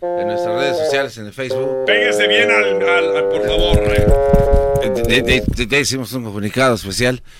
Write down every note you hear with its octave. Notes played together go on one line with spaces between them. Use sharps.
F3
D#3
C#3
C3
G#2
G2
G2
G#2
C#3
C#3
C3
A#2
G2
A#2
G#2